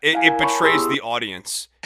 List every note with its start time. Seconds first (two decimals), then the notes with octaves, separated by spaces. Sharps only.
0.13 E4 F5 G#5
0.27 A#4 G#5
0.41 C#5 G#5 A5 B5 C#6
0.63 E4 G4 G#4 C6 D#6 E6
0.75 B3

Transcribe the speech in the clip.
It, it betrays the audience.